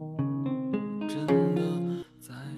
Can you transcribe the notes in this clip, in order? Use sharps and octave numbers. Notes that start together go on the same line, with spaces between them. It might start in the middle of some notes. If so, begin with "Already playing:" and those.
Already playing: D#3
C#3
C4
G#3
D#4
C#3 F3
F4